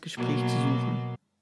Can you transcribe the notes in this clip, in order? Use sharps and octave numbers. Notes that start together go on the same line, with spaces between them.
B2 F#3 A#3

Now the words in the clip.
Gespräch zu suchen.